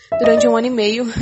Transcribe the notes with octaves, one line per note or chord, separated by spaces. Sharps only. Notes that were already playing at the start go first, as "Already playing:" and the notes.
E5
D#5
D5